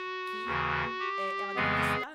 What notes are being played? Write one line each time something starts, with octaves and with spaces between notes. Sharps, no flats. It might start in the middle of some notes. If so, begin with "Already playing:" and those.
Already playing: F#4
D#2 C#3 E3
G4
F2 C#3 E3 G#3 B3 G#4